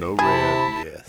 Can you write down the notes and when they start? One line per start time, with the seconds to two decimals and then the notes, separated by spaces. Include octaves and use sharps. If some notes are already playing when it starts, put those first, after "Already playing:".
0.19 C3 E4 G#4 A5 B5